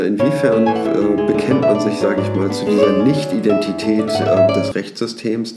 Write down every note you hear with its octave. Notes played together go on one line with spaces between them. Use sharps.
C#3 C#5
C#4
A3
E3 G#5
F#5
D2 E5
D2
G#3
D3
B2 D5
E5
D4
D5
B3
F#3
G#2 D5
D4
B3
G#3
C#5
F#2 D5
C#4
F#3
D3
E2 E5
E2
A3
D3 D5
E5
G#2 F#5
D5
E5
G#2
E5
C#4 D5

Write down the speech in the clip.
Inwiefern äh, bekennt man sich, sage ich mal, zu dieser Nicht-Identität äh, des Rechtssystems?